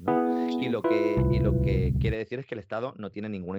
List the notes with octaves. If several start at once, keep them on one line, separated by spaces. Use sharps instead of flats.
B3 E4 G#4
E4 F4 B4
D1 C2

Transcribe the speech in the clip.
¿no? Y, lo que, y lo que quiere decir es que el Estado no tiene ninguna